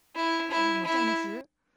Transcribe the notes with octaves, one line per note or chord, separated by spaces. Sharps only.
E4
E4
E4